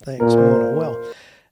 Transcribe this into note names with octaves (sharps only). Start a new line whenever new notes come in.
A#2 A#4
C5